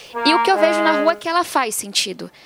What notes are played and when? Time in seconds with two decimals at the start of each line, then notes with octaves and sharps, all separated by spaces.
0.15 A#3
0.53 G#3